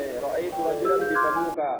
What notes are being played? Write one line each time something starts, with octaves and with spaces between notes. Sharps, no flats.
G5
A4 D5
G4 E6
G#4 F5 G6
C6 D6 F6 F#6 G#6
G#5